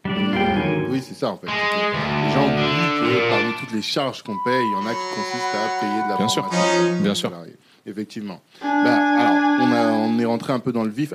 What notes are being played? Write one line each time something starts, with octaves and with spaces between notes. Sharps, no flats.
G3 D4 D5
E1 G3 F4 G5
G#2 D3 D#3 F#3 A#3 G#5
G#3
D2
D3
A#2
D4
B5
F#3
F#5
F3 C#4 D#4 F4 D#5
D4 G#5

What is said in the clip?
Mmh. Oui, c'est ça en fait. C'est que les gens oublient que parmi toutes les charges qu'on paye, il y en a qui consistent à payer de la Bien sûr. formation, quoi. pour Bien sûr. Effectivement. Ben, alors, on a, on est rentré un peu dans le vif.